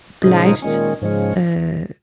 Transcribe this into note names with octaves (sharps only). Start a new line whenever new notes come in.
A#2 C#3 F3 G#3 D#4
A#2 D#3 G#3 C#4
G#2 C#3 F3 G#3 C#4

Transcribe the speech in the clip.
blijft uh,